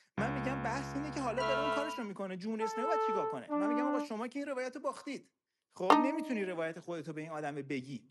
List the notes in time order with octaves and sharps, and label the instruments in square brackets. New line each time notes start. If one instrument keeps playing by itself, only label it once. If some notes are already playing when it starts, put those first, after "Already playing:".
[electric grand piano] C#2
[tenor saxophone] A3 [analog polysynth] B5 F6
[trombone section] A4
D4
[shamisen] D4 D#4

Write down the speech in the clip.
من میگم بحث اینه که حالا داره اون کارش می‌کنه. جمهوری اسلامی باید چیکار کنه؟ من میگم آقا شما که این روایت رو باختید. خب نمی‌تونی روایت خودتو به این آدم بگی.